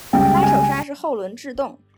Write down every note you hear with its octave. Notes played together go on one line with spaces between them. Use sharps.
C#2 C#3 G3 G5
G#5